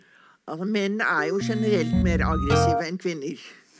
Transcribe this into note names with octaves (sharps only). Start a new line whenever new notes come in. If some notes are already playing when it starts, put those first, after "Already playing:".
G4
B2 A#3
A#1 D#2 F#3
D#6
F2 C3 A#3 D#4 G5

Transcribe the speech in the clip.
Altså, menn er jo generelt mer aggressive enn kvinner.